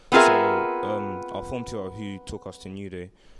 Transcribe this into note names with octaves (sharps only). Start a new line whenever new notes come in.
B3 C4 F4 G#4 A#4 E5